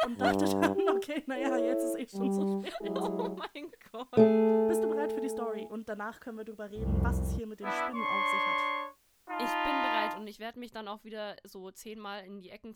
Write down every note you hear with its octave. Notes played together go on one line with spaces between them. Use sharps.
G2
G4
E4 A4 C#5
G3
F#3 G#3 E4 G4 G#4
A3 G#4
C2 F2
B3 D4 E4
D4 C#5 C6 C#6
D#4 F4 A5 B5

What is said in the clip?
und dachte dann, okay, naja, jetzt ist eh schon so spät. Oh mein Gott. Bist du bereit für die Story? Und danach können wir darüber reden, was es hier mit den Spinnen auf sich hat. Ich bin bereit und ich werde mich dann auch wieder so zehnmal in die Ecken